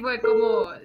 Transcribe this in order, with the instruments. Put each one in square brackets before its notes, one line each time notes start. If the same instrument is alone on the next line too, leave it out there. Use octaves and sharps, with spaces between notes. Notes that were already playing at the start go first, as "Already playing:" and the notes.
[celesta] A4 [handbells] A#4